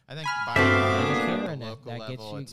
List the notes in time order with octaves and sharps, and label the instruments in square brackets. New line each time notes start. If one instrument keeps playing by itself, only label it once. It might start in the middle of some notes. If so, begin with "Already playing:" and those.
[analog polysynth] G#5 B5 F6
[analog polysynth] G2 [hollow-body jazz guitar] A3 C4 F#4 [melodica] B3 D6 [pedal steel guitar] E5 F5
[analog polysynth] A#3 [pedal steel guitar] D4 G#4